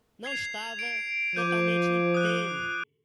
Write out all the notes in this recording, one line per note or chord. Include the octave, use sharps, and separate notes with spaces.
G#6 C7 F7
D7
F3 D6 G6 D#7
D#6 F#6